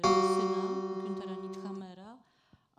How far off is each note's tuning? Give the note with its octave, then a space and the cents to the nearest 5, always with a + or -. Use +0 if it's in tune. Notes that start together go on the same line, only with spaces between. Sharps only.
G3 -30 F#4 +0 F5 +0